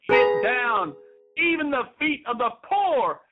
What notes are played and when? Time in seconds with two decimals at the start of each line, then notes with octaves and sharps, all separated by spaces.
0.09 G#4 B4 A#5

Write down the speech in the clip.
it down, even the feet of the poor